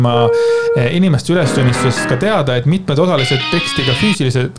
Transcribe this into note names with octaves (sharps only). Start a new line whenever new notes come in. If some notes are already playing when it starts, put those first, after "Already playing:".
A#4
D#3 F#3 G#3 A#3 B3 C#4
C2 B2 C5 D5
E2 C3 G#3 B3 E6 D7
D#2 A#2 G3 D#4 G#6 E7
F5 F#5
D#4
C#4
C#3 B4
A#4 D#5